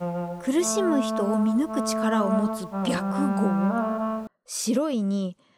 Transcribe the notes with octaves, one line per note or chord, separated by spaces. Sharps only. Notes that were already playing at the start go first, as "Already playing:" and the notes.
Already playing: F3
A3
A3
G3
F3
G3
G3
A#3
A3
A3